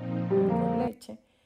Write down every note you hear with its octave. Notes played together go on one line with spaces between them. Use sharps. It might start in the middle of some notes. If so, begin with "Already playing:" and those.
Already playing: A#2 F3 C4 D#4
F2 D3 F3 G3 G#3 C4
A#3